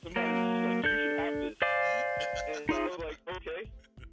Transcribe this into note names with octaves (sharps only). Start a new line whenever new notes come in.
F#3 A#3 A#4
D4 A4 G6
C5 D5 F5 G#5 D6
D#4 F4 G#4